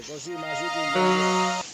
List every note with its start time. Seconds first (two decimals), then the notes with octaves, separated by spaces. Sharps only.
0.23 D#5 F5 A#5
0.95 F#3